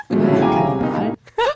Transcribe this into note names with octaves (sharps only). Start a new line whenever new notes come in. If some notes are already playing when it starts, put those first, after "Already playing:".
A#2 F3 F#3 G#3 A3
G2 C#3 A3 C#4 E4 F#4
B1 F5 G5 G#5 A#5 D6
C3
A#3 D#4
A2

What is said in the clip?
War er ein Kannibal?